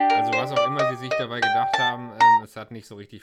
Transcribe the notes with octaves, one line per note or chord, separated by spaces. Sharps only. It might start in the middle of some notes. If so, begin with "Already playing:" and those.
Already playing: D4 G4
A#4
C5
D5
D#5
D#5
G5
A5
A#5